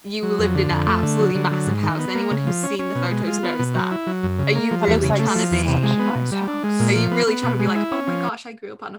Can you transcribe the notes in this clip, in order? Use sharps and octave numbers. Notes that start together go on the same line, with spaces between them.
F#3
F2
D3
F2
A3
D3
F#3
D3
F#3
G#2
D#3
B3
A#3
C#3
F3
C#4
C#4
B2
G#3
F4
B3
B2
F#3
E4
F#3
F#2
C#3
A#3
F3
E2
C#3
A3
F3
E2
C3
G#3
B3
B2
G3
D4
G#3
A#2
F3
B3
B3
B2
G#3
E4
C#4
F3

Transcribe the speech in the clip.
you lived in an absolutely massive house. Anyone who's seen the photos knows that. Are you That really like trying to be? such a nice house. Are you really trying to be like, oh my gosh, I grew up on a